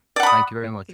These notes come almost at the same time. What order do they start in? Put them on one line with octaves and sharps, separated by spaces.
D5 F#5 B5 D#6